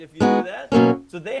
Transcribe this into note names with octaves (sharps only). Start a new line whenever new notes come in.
G#3 B3 D#4 F#4
B2 F#3 A#3 C#4